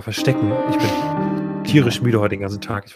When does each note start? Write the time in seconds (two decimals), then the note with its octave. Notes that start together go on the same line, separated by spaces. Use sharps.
0.17 C4 D#4
0.34 D#4
0.51 C4 D4
0.67 D#4
0.84 F2
1.00 D#3
1.17 G3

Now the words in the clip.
verstecken. Ich bin tierisch genau. müde heute den ganzen Tag.